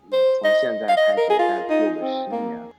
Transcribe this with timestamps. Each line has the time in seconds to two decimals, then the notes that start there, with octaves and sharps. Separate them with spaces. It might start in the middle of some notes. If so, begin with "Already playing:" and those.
0.12 C5
0.44 D#5
0.88 F5
0.97 D#5
1.17 A#4
1.30 G#4
1.39 F4
1.70 D#4
2.01 C4
2.32 A#3